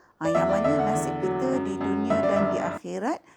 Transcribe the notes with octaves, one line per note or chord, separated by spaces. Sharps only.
D5
E2 E5
D5
D3 E5
F#5
E2
F#3
F#2
F#2
G1 E5
D5
G1 E5